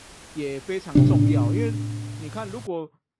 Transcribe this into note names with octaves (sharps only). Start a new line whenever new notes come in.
A2 C3 D4